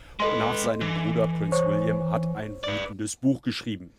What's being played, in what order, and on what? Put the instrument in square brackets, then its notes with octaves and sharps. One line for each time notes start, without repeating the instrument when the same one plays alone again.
[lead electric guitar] G#3 B4 [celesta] A4 D#5 C6
[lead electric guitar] E3
[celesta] C5 C#5 C#6
[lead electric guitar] B4 D5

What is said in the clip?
nach seinem Bruder Prince William, hat ein wütendes Buch geschrieben.